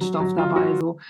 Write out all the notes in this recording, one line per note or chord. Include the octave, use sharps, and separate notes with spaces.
F#3
F#3
F4
F#4